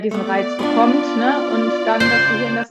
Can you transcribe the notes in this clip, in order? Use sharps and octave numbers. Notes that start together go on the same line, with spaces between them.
A3 B3 D5
B3 C4 D4 F4
C#2 C5